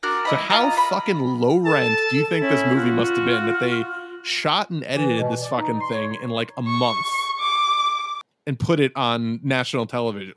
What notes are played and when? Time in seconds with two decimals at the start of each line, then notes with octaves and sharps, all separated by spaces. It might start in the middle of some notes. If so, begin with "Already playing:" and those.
0.03 D4 F#4 A#4
0.25 E4 D#5 B5
0.50 F4 D#5 A#5
0.77 B5
1.66 A4 A5
2.41 C#4 E4
2.75 F4 F#4
4.93 E3
5.18 B2
5.40 D5
5.58 D#4
5.80 C6
5.92 C#5
6.67 C#6
7.40 D6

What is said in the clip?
So how fucking low rent do you think this movie must have been that they shot and edited this fucking thing in like a month and put it on national television?